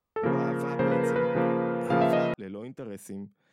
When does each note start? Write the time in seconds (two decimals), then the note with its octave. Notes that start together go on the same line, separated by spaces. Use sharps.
0.16 A4
0.23 C#3 F3 A#3 A#4
0.79 C#3 F3 A#3 C5
0.91 B4
1.04 A#4
1.16 B4
1.35 C#3 F3 A#3
1.90 C#3 F3 A#3 F5
2.01 E5
2.13 D#5